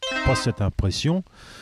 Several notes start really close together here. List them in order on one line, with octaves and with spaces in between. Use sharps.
C5 E5 C4 D#4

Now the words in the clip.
pas cette impression